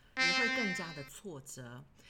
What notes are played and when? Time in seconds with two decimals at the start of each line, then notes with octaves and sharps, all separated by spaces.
0.18 C4